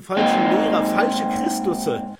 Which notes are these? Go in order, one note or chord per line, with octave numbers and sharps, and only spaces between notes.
G#2 A#3 C4 D#4